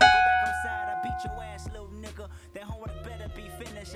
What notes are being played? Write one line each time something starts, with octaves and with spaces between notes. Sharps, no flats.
F#5 G#5